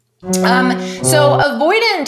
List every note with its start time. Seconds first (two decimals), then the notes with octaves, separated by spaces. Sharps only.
0.25 F#3
1.00 C3